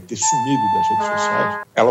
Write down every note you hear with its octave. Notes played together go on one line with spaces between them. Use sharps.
A5
G#3